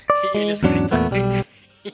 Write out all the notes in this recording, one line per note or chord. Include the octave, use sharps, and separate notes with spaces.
D5
G#3
E2 G#2 F#3 C#4 D4
E2 A#2 A3 B3
B1 G3